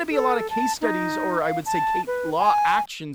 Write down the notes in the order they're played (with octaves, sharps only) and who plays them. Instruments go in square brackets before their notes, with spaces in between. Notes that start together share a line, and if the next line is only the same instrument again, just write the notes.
[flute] A4
A5
D#4
F5
A5
B4
G#5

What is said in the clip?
to be a lot of case studies, or I would say case, law action